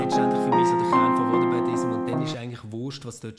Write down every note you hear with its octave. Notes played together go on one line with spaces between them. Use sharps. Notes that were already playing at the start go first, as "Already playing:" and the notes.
Already playing: F3 G#3 C4 G5
G#3 C4 G#5
F3 A#5
C4 C6
F3 C6
C4
D#3